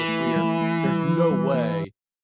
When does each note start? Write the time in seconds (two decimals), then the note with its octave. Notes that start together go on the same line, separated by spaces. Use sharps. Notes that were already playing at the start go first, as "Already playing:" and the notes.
Already playing: E3
0.08 A3
0.26 A#3
0.36 G3
0.44 A3
0.61 A3
0.84 G3
1.07 F3
1.31 G3
1.54 A#3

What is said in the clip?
his career, there's no way